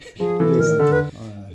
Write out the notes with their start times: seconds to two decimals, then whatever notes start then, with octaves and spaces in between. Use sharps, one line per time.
0.20 F3 G#4
0.39 E3 A4
0.59 D#3 A#4
0.79 D3 A4
0.92 B4